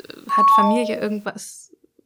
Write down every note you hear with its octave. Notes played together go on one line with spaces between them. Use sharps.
C#6
C#6
A5
D#5